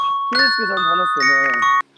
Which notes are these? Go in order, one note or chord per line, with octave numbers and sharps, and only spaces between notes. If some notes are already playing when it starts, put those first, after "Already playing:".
Already playing: C#6
F#6 A6
D#6
A#6 C#7
C#6